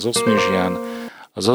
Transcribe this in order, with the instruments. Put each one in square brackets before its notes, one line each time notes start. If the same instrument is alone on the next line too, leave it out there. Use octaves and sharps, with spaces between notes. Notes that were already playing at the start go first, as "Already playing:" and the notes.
[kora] A#3
C5
A#3